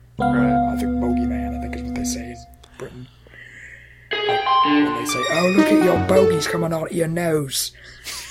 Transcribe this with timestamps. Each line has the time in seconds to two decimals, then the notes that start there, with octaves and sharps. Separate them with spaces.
0.19 C#2 B3 F5
4.13 G#4
4.29 G5
4.46 C6
4.65 D3
5.09 D6
5.23 A#6
5.35 D#7
5.58 D#4
5.81 F#4
5.96 F#2
6.15 A4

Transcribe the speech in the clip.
Right. I think bogeyman, I think is what they say in Britain. Like when they say, "Oh, look at your bogies coming out of your nose."